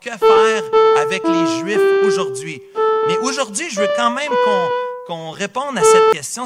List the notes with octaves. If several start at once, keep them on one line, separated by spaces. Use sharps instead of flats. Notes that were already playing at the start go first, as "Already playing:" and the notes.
A4
A4
E4
G4
A4
D5
B4
A4